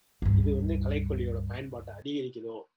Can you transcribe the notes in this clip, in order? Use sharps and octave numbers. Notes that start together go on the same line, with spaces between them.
C#2 G2